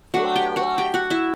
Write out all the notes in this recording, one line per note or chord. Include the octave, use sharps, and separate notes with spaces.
F#3 A3 D4 F#4 F#5
G4 G5
F#4 F#5
G4 G5
F#4 F#5
E4 E5